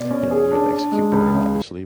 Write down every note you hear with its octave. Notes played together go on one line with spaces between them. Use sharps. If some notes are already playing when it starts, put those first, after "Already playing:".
Already playing: B2 D5
C#4
G#4
D4
D4
G#3
C#2
C#3